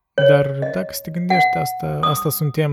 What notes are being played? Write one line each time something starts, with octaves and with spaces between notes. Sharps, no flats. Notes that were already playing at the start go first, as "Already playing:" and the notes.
C#5
D#5
F#5
D#6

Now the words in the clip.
Dar dacă să te gândești, asta, asta suntem